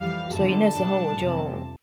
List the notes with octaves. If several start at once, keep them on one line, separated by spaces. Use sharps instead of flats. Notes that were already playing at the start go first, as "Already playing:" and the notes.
Already playing: F2 E3 G3 F5
G1 F2 D3 A5
C2 B2 G3 D4
G1 F2 C3